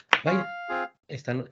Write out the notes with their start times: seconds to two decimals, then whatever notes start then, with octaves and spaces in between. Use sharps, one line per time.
0.26 C#4 F4 G#4 F5
0.69 C4 F4 G#4